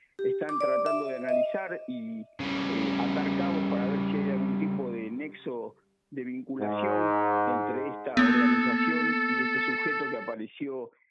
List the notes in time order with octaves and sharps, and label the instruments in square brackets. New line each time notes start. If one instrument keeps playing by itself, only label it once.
[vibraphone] G4
D6
D5
E5
D#5
[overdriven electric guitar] C#3 G3
[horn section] G#2
[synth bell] A#3 B3 [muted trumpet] A4